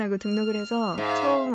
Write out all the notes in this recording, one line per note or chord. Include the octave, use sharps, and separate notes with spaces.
F6
G#2 E5 F5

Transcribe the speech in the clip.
하고 등록을 해서 처음